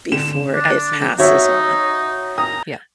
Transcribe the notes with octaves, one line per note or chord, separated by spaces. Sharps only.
D3 E7
D4
D#4 F#4 C#5 E5
A#5 D#6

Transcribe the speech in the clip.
before Absolutely. it passes on. Yeah.